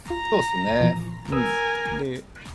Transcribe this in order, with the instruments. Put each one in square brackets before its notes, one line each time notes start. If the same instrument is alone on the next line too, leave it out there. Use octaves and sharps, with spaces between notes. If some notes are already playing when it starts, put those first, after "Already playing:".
[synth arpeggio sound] F4 [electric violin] A#5
[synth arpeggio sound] A#2 E3 F3
[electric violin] A#4 G#5 [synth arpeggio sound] B4 D#6 E6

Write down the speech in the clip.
そうっすね。うん。で